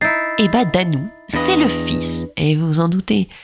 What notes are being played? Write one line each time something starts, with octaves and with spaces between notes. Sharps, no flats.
D#4 E4 A6 C7
E2 D4 B4 D#5